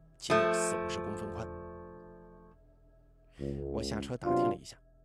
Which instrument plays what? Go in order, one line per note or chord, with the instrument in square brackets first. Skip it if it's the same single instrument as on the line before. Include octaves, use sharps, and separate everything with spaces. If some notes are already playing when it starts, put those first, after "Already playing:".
[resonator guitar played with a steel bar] F3 A3
[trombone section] C#2
C3 F#3 B3 D4 F4